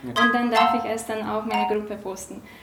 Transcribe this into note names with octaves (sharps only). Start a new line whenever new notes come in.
C6 D#6 G#6 B6
F5 F#5 A5 A#5 C6 E6
F#5 A#5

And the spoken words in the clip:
und dann darf ich es dann auch meine Gruppe posten.